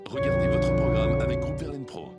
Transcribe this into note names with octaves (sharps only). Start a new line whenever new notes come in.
B1 F2 D3 C#5